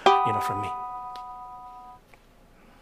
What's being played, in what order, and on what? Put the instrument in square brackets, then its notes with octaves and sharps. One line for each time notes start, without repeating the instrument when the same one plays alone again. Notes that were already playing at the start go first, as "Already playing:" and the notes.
[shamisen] G4 [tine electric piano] F#5 B5 D#6